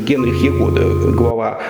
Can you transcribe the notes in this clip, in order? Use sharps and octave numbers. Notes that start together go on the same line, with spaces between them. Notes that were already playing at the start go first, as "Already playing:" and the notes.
F2 C#3 F4 G#4